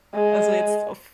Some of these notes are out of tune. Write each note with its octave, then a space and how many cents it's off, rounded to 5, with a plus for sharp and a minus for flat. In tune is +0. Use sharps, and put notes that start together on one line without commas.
G#3 +10